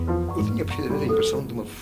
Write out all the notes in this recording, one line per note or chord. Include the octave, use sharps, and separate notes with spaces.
F3 B4
D5 F#5 A#5 C#6
B4
D5 F#5 A#5 C#6
G3 F#4
A4 C5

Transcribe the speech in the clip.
Eu tinha precisamente a impressão de uma,